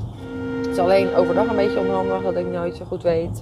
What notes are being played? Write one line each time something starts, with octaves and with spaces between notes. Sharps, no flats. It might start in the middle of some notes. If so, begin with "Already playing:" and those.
C4 A#4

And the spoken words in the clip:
Het is alleen overdag een beetje onhandig dat ik nooit zo goed weet.